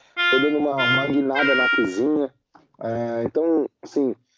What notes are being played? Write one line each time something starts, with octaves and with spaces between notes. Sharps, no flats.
F4
F4
C5
A#4